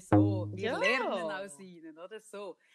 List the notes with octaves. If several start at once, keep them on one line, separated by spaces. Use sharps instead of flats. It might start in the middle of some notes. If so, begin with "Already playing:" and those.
G#2
B6 E7